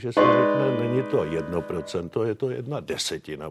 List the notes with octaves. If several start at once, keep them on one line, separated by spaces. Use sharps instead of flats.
G#3 D#4 B4 D5 C6 C#6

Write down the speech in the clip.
že se řekne, není to 1%, je to jedna desetina